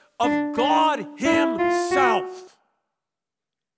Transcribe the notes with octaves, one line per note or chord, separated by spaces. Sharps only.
D4
D4
E4
F4
F#4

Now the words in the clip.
of God Himself.